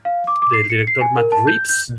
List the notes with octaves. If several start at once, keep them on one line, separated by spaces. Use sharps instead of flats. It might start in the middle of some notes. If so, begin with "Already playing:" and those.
F5
D6
D6
C7
C#7
C7
G#5
A#4
A5
G6
G6